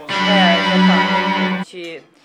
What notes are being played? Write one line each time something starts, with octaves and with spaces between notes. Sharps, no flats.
F#3 G3 D4 B5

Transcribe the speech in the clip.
É, já tá. A gente